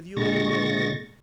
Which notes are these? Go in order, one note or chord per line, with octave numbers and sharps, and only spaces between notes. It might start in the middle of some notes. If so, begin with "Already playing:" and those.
A#2 D3 G#3 C#6 A6 A#6